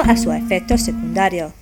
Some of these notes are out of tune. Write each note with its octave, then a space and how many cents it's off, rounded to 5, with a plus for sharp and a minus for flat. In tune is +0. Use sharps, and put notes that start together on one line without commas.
A#3 -15
A#3 -30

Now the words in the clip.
a sus efectos secundarios,